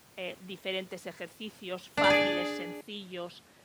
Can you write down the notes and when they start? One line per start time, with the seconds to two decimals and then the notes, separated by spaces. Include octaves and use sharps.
1.97 D4
2.04 D5
2.10 G#4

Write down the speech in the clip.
eh, diferentes ejercicios fáciles, sencillos,